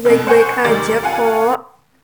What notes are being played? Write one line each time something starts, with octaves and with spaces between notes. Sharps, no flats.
F1 B2
C5 F#5 G#5 C#6 G6
D2 D#3 G3 A#4 D6 A6
F4 F5 F#5 G#5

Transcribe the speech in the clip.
baik-baik aja kok.